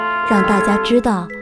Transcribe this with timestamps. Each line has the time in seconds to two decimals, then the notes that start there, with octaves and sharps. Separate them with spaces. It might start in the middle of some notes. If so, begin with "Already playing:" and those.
Already playing: A3 F4 A4
0.23 A#4
0.31 A3 A4
0.44 G3 G4
0.58 A3 A4
0.71 A3 A4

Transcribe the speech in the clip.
让大家知道